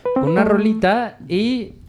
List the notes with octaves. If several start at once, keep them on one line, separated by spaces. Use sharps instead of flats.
B4
C4
B4
A3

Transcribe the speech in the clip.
con una rolita y